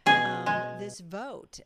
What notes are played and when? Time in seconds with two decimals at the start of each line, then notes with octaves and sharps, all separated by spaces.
0.06 B2 G#4
0.46 G#3